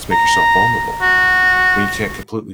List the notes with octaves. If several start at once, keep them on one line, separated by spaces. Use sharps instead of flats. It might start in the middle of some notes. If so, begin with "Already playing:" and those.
A#5
F#4